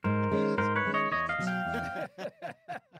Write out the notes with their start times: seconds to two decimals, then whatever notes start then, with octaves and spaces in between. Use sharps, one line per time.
0.04 G#2 A#4 C5
0.32 D#3 G#3 C#4
0.58 G#2 A#4 C5
0.76 B4 C#5
0.85 D#3 G#3 C#4
0.94 C#5 D#5
1.11 E2 C#5 D#5
1.29 D#5 F5
1.38 B2 F#3
1.47 F5 G5
1.65 E2